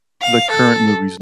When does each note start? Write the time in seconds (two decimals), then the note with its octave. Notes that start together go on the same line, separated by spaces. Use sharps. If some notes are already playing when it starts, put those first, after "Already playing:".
0.22 F5
0.51 A4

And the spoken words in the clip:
the current movies.